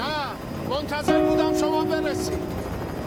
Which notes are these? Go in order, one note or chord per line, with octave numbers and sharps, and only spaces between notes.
D#4 F#4